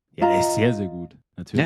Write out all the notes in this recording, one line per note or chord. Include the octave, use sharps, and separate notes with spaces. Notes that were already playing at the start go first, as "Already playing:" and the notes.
F4 D#5 A#5